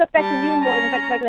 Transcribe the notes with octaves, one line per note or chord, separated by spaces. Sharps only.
G3 A5
C#4 A#5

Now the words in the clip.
affecting you more than it's affecting